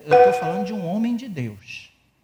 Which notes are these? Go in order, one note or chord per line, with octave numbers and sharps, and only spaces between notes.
B4 F#5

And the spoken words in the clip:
eu estou falando de um homem de Deus.